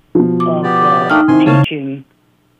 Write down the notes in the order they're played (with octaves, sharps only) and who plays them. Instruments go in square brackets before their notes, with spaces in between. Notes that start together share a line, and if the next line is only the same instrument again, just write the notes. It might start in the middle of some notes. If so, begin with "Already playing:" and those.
[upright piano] B2 F3
[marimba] D6
[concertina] B3 G4 D5
[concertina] A3 A#3 D4 [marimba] D#4 G5 F6
[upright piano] D#3 C4 E4 [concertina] G#5 C6
[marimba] C#3 [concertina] C#5 F5 A5